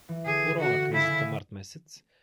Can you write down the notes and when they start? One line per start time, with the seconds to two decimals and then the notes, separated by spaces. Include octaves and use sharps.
0.09 E3
0.26 D3 G#4
0.60 F#4
0.93 C#3 E4
1.10 C#3